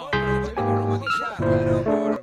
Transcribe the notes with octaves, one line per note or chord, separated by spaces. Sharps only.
C2 G#4 C6 G6 B6
G#2 A#3 G4 G#5
E6 F6
G1 A#2 E4 C5
A3 D4 G#4